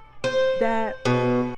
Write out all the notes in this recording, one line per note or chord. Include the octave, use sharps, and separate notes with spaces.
C5
B2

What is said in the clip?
that